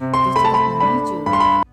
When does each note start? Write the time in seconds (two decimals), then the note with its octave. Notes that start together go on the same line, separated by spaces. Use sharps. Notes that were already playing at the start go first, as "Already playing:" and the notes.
Already playing: C3
0.14 C6
0.36 A3 B5
0.45 A5
0.54 B5
0.80 D4 B5
1.26 G2 B5
1.33 C6
1.40 B5